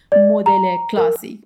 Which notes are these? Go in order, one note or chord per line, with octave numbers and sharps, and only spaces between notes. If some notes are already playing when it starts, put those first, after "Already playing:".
D5
A#5
A#4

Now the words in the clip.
مدل کلاسیک.